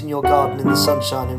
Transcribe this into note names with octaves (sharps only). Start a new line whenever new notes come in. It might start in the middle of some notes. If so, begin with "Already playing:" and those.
F#4 F#5
G2 D3 C#6 F6
D5 C6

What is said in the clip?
in your garden in the sunshine and